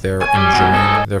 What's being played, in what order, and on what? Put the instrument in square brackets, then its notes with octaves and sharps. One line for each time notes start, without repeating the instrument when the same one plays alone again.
[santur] C#5 G#5
[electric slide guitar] G3
G#2 B2
[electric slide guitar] G#2 A4 [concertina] D#5